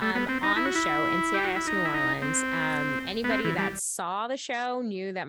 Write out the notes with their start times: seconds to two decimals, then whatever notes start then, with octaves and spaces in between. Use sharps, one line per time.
0.02 A3
0.15 B3
0.29 C4
0.43 D#4
0.56 E4
0.65 F#4
0.75 E4
1.34 G4
1.44 F#4
1.56 E4
1.67 D#4
1.85 E4
1.94 D#4
2.22 C4
3.24 B3
3.31 C4
3.45 E3
3.58 G3